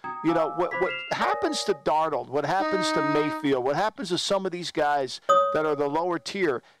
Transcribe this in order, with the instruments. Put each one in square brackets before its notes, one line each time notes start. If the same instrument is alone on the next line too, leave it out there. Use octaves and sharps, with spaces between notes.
[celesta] G5 A#5 D#6 G#6
F5 G#5 A5 D6 E6
C5 B5 D6 G#6 B6
F6 C7 E7 F7
A#4 C#5 D5 G#5 D#6 A#6
[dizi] D#4
[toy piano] C#5 D#6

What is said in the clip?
You know, what, what happens to Darnold, what happens to Mayfield, what happens to some of these guys that are the lower tier